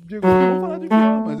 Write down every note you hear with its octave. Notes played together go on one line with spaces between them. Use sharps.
F#3
A3